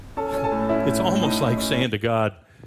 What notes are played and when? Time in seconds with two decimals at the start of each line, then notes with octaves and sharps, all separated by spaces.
0.17 C#4 A4 A5
0.34 C#4 G#5
0.43 A4 A5
0.52 A2
0.69 C#4 E4 E5
0.87 A2
1.04 A2
1.22 A2 D#4 D#5
1.41 A2
1.57 C#4